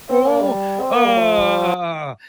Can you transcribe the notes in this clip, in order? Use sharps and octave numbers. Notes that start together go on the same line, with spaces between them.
C4
A#3
G3
C4
A#3
G3
F3